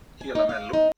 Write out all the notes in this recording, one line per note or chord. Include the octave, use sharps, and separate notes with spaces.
G#5
D#4
F5
D#4